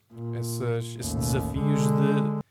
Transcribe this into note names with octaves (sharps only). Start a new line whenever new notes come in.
A#2
A1 D#2
D3 G#3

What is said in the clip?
essas, esses desafios de